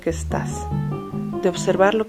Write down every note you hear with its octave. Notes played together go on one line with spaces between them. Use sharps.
D#2
D3 G3 A#3 F#4
D#2 G#4
D3 G3 A#3 A4
G2 G4
D#3 G#3 B3 G4
G2 F4
D#3 G#3 B3 E4
G2 D#4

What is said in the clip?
que estás, de observarlo